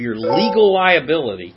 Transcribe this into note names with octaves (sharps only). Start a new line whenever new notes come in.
B4 C#5 G5 A5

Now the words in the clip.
your legal liability